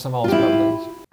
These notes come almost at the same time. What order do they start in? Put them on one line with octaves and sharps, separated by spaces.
F4 G4 E4